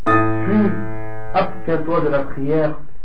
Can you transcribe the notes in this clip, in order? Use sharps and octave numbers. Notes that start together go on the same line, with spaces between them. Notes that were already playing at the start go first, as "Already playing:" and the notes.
A2 D#6 A6